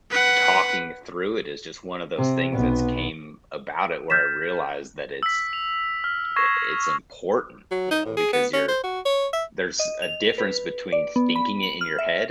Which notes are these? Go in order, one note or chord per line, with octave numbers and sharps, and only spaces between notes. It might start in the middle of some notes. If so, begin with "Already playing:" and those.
B4 F#5
C3
B1 B3
F6 G6 A6 B6 E7
E6 B6
F7
F6
C#6 G#6 A#6 C7 E7
F#3
D#4
A2
G#4
B3
C#4
C5
F#4
C#5
E5
D#5
F7
B4
D5
B3
B5
F#7
F6
E5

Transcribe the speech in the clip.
talking through it is just one of those things that's came about it where I realized that it's it's important, you know, because you're there's a difference between thinking it in your head